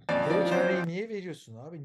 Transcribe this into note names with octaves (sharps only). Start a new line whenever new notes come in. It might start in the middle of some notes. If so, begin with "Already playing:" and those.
F2 D5
F3 D5
C4 C5